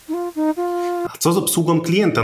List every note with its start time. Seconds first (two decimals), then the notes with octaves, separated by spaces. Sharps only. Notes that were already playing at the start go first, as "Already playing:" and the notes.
0.08 D#4
0.13 F4
0.35 D#4
0.57 F4